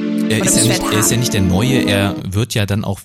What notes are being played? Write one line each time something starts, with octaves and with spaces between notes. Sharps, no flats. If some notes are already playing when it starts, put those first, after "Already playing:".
Already playing: F3 A3 D4
G#3 C#4 E4 A4 D5
F3 A3 D4 F4
G#3 B3 D#4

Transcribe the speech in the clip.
Er ist, ja nicht, er ist ja nicht der Neue, er wird ja dann auch